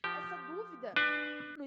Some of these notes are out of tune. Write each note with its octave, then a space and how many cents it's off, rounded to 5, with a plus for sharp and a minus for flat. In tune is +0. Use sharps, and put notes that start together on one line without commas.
F3 -5 G4 -10
D4 +25 B4 +5 G#5 +0